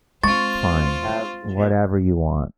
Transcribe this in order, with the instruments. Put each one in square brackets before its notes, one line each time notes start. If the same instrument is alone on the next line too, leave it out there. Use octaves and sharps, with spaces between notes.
[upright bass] G#3 C4 [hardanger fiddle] F4 C5 [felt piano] C#6 [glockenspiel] A6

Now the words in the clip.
Fine. Have the champ, Whatever you want.